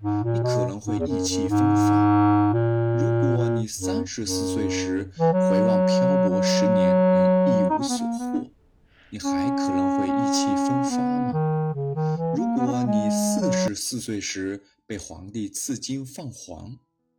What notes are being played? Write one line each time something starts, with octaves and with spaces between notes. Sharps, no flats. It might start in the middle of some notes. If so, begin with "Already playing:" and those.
G#2
A#2
B2
G#2
E2
F#2
F#2
G#2
A#2
A#2
F#2
F#2
E3
F#3
F#3
D#4
C#4
B3
A#3
B3
C#4
C#4
B3
D#3
C#3
D#3
E3
A#3
B3
C#4
B3
G#3
F#3